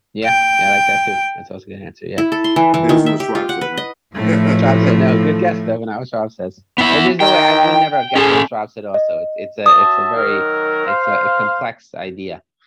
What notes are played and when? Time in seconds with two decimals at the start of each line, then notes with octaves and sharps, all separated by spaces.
0.25 G5
2.18 E4
2.32 A4
2.44 C6
2.56 E3
2.74 E3
2.89 D#3
3.06 E5
3.20 G4
3.35 F4
3.49 F#5
3.61 B4
3.77 D#5
4.14 A2 F3 A3
6.78 B3 E4 E5
7.20 D#3 G5
8.15 C#4 G#4 A4
8.94 D#5
9.66 F#3 E5 A5 D#6
10.15 D#3 F#3 A#4
10.86 C5 F5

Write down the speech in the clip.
Yeah. Yeah, I like that too. That's also a good answer. Yeah. That isn't what Schwab said, huh? Schwab said, no, good guess though, when I was Schwab says. Uh, There's no way I would never have guessed what Schwab said also. It's it's a it's a very it's a, a complex idea.